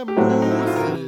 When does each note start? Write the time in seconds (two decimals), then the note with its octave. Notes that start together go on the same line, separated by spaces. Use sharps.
0.08 G4
0.17 A2 F#3 A3 C4 F#4
0.42 D#4
0.51 E4
0.59 D#4
0.67 F4
0.76 A#4